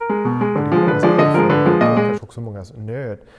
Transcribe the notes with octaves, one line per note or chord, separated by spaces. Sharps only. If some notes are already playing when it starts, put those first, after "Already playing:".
Already playing: A#4
G#3
B2
G#3
D3
F3 G#3
D3 B4
F3 G#3 D5
D3 D#5
F3 G#3 A#4
D3 B4
F3 G#3
A#2 D#5
G#3